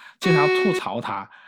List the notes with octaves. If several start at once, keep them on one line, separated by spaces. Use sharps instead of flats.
F#4